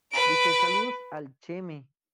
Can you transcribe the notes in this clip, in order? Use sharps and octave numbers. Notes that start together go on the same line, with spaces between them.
B4 D7